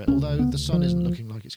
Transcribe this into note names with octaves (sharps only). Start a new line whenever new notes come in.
D2 C#3 C#4
B3
F3